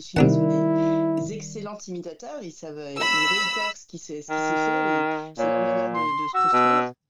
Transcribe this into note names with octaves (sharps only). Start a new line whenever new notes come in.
C3 D#3 G3 D4 E4 F#5
B5 E6
D#3
A#2 C#5
C6
F#4 E6
B2